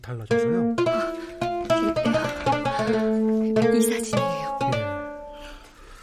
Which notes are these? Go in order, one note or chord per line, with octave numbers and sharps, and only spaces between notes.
A#3
F4
E4
F4
E4
D#4
D4
D#4
D4
C#4
D4
C#4
A3
A#3
A3
A3
A#3
D4
C#4
C#4
D4